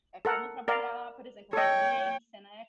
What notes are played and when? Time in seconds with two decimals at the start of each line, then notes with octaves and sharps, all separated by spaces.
0.25 A4 A#4 F#5
0.68 A#4 D5 F5
1.53 A4 C#5 D#5 G5